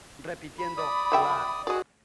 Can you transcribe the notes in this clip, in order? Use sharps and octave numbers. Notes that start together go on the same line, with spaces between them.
B5
D5 D#6
F#3 E5 G5
F#4 G#4 D5 D#5